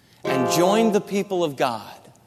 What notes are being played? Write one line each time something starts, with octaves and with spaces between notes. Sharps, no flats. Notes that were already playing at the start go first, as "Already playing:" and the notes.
F3 G#3 G4 A4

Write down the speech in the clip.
and joined the people of God